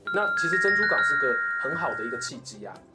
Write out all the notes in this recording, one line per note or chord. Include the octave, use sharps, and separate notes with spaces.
F6
F6
G#6
A#6
A#6
F#6
F6